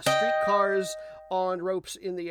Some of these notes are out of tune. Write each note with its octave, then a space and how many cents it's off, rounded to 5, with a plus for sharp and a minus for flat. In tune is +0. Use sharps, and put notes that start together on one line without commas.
D#5 +0 G5 +0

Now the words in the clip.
streetcars on ropes in the